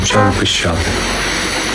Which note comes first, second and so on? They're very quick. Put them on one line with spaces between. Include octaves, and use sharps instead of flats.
B4 G#3 C4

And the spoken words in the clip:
почали пищати.